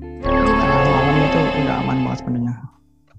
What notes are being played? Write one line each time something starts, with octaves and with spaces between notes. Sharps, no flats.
D1 F2 C4 G#4 A4 C#5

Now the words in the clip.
Gimana tengah tuh? malam itu udah aman banget sebenarnya.